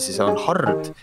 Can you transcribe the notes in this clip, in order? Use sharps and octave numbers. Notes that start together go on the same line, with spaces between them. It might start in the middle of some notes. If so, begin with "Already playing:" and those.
Already playing: C4
G3
D4 G#4 D#5 G#5
D#3 G4 A#4 D#5 G#5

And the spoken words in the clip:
siis on hard